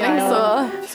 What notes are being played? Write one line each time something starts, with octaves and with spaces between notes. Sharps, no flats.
E4
D4
C4
B3
A3
F#4
F#4
G4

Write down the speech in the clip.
Ja, ja. Så.